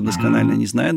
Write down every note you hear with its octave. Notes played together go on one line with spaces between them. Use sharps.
G2
F2
A#2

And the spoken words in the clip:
досконально не знает